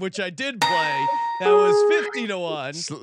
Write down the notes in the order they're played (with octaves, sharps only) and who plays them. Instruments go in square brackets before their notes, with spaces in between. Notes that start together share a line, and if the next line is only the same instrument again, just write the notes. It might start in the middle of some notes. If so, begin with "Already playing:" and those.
[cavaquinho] A#5
[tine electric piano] G#4